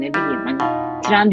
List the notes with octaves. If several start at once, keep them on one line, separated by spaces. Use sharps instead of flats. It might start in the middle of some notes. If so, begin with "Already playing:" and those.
Already playing: D#4
G3 E4
B2 D#4 F4
B2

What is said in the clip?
ne bileyim hani trend